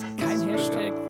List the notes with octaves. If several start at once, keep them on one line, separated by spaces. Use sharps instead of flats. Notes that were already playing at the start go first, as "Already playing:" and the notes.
Already playing: A2
A1 E4
A3 D4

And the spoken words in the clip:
Kein Hashtag, ja.